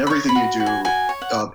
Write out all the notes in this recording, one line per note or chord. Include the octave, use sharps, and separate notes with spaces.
B5
C#5 C#6
B5
F#4
F#4
G#5
F#4 G#5
C#5
F#5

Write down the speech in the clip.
everything you do um,